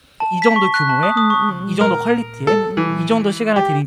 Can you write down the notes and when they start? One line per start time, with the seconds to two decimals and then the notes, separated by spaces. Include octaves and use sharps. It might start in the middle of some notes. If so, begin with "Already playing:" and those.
0.20 A5
0.42 B6
0.56 C#6
0.74 F#6
0.89 A5
1.03 D#6
1.17 D#6
1.30 C#6
1.81 A#4
2.47 A4
2.77 E3
3.56 G4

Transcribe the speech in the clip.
이 정도 규모에 음, 음, 음. 이 정도 퀄리티에 음, 음. 이 정도 시간을 들인